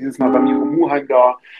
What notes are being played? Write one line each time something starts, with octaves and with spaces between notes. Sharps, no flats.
C4
G#4
D4